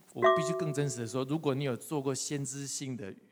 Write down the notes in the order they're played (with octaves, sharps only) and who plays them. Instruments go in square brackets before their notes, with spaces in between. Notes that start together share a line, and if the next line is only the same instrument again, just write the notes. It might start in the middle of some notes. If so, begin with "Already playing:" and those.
[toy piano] F#4 E5 D6